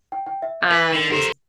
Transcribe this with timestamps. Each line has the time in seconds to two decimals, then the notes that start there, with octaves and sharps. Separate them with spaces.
0.12 G5
0.27 G5
0.42 E5
0.71 B4
0.92 D3 E7
1.12 G4 A4 A#4 C5